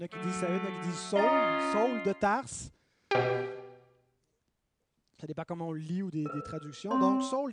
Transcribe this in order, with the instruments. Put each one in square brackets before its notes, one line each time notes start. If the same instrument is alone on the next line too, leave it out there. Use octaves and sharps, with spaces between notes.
[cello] F#3 [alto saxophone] A3
[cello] C#4 [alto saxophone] F4 [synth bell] D#5 A#5 A6 [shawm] D#6
[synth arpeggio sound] B2 G4
[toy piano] A#4 B4
[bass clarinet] C4 [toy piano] C#5 C6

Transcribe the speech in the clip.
a qui disent Saül, il y en a qui disent Saul. Saul de Tarse. Ça dépend comment on lit ou des, traductions. Donc, Saul